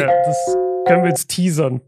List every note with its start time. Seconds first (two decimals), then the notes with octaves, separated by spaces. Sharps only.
0.08 C5 F5
0.47 F#4
0.86 C5 F#5